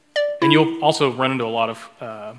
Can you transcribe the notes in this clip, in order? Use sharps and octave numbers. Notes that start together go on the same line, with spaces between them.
D5
E4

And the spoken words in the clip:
And you'll also run into a lot of uh,